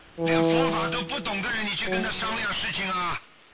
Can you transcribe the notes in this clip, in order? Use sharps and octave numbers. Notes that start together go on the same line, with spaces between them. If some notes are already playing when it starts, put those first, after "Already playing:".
E3
F#3